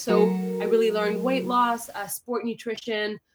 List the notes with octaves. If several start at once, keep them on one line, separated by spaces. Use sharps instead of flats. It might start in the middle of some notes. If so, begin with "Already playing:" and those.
F#3 A3 F#4 A#4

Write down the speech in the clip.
So I really learned weight loss, uh, sport nutrition.